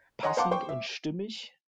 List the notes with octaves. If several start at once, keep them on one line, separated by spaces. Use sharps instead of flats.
C#5 D#5 F#5 G#5 A#5 C6
C5 F5 F#5 A5 C6 D6
C5 G5 C#6
E5